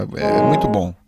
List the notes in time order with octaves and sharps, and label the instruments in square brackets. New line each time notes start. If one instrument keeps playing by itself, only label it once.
[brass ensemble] G#1 F#2 D#3 G#3